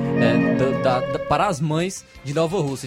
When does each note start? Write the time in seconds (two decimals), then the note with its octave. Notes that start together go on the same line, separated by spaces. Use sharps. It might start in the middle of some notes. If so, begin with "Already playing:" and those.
Already playing: C#3 F3 A#3 C#4
0.16 D#5
0.52 C#5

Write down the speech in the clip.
é da, da, para as mães de Nova Rússia.